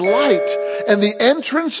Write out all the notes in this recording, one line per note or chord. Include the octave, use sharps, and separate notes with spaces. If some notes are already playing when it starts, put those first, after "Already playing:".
G#4 D5 E5 C#7